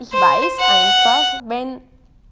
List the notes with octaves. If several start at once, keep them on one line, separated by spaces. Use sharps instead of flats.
C5
F#5